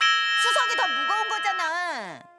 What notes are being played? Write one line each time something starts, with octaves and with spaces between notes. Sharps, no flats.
E6 G#6 A#6 D7 E7 G7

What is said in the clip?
수석이 더 무거운 거잖아.